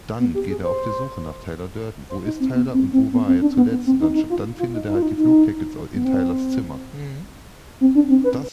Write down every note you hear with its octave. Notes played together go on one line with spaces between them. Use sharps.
B3
G4
G#4
C5
C5
D#4
C4
B3
C4
C4
B3
C4
D4
B3
B3
C4
D#4
D#4
F4
F4
D#4
D#4
F4
D#4
D#4
B3
C4
C4
D4
C4
B4